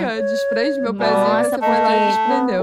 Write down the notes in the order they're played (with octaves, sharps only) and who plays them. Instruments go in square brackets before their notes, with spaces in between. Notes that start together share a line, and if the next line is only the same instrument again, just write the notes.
[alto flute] C#5
[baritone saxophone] B2 [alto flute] D5
[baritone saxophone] A3 [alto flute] D#5
[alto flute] B3